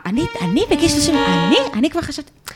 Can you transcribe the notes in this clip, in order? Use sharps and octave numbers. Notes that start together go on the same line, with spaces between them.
A#4
D4
C#4 A#4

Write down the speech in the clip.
אני, אני בגיל 30, אני, אני כבר חשבתי,